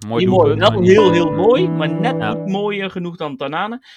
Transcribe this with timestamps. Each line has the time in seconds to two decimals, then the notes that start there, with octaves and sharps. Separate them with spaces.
0.23 A1
0.97 D4 B4
1.53 E3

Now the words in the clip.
Mooi die doelpunt. Mooi. Wel heel, heel mooi, maar net ja. niet mooier genoeg dan Tanane.